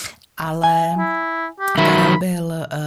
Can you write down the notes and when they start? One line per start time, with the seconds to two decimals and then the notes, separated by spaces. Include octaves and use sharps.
0.64 G#5
0.97 E4
1.60 G4
1.78 D#3 F#3 E5 B5